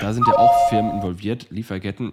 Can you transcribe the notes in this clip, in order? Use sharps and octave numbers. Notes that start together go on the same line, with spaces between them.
D#6
A#5
C#5
F5